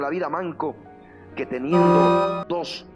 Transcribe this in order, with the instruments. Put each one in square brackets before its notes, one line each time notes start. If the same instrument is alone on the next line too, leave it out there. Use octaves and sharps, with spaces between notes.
[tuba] F3 [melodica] G3 D#6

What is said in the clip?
la vida manco que teniendo dos